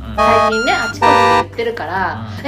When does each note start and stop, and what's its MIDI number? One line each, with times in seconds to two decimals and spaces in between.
0.18 0.48 57
0.18 0.48 75
0.18 0.48 80
0.52 0.90 89
1.02 1.40 58
1.02 1.40 67
1.02 1.40 71
1.02 1.40 79
1.02 1.40 81
1.02 1.40 82